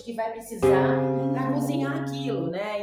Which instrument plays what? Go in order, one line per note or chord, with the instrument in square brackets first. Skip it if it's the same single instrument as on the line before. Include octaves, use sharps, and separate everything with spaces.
[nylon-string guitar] C#3 C4 G#4 [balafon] G4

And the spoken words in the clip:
que vai precisar uhum. para cozinhar aquilo, né?